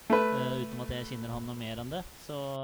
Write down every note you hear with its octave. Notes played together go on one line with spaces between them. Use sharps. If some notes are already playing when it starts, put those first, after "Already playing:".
A3 B4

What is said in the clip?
Eh, utenom at jeg kjenner han noe mer enn det. Så